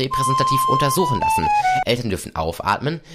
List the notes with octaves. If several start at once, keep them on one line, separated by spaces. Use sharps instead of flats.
C6
B5
A5
A5
G#5
F#5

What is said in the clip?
repräsentativ untersuchen lassen. Eltern dürfen aufatmen.